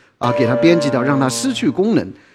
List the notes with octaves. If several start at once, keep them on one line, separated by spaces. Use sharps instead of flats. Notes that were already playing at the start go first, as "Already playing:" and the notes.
A#2 G3 D5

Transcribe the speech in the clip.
啊给它编辑掉，让它失去功能。